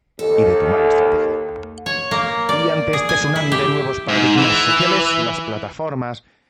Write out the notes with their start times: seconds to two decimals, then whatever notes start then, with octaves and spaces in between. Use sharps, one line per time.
0.19 D#2 A4
1.86 C#5
2.11 A#3
2.49 D5
2.93 G#4
3.09 G#5
3.36 E4
3.52 G4
4.08 G#2
4.37 E3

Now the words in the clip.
y de tu mala estrategia. Y ante este tsunami de nuevos paradigmas sociales, las plataformas,